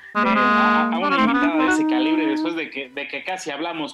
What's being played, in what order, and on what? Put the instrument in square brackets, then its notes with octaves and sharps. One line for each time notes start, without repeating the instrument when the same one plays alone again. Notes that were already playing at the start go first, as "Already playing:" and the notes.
[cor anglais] G#3 [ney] A#3
[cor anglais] G3 [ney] A3
[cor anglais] G#3 [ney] B3
[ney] A#3
[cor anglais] D4
C#4
[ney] A3 [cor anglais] C4
[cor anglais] A#3 [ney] C#4
[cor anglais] B3
[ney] D4
D#4
[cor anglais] C4
F#4